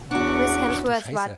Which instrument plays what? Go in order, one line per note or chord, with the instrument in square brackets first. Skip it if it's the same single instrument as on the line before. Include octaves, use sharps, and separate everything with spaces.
[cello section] E2 C#4 [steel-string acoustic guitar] D4 F#4 [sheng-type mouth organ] F#5 C#6 D6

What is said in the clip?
Oh, Chris Hemsworth war.